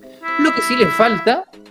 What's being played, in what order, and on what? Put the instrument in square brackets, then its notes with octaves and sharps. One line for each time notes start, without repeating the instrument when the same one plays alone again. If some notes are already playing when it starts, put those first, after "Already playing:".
[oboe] E4